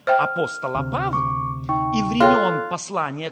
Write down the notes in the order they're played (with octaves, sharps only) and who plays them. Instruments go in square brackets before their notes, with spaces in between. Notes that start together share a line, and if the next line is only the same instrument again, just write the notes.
[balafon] C5 E5 G5 [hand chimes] F6
[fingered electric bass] D2 C3
[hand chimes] C#6 D6
D#4 G5 C#6
[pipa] F4 [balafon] G#4 C#5 G5 [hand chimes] A4 F#6